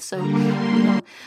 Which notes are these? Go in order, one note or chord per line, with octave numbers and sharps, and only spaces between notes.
D3 G3 A#3 A#5
C6